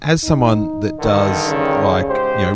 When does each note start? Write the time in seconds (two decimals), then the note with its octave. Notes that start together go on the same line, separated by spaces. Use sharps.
0.24 D#4
1.00 G2 D3 D#3
1.48 C#3
2.08 G#2 G4 C5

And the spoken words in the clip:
as someone that does like you know